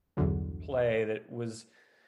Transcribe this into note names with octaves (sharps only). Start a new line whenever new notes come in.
B1 E2 G2 D3 F#3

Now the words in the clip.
play that was,